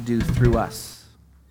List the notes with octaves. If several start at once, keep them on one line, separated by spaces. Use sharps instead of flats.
E3
C3
B2
C#4
A3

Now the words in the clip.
do through us.